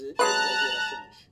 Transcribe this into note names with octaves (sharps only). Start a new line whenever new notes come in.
F#3 G#3 B4 A5 A#5 F#6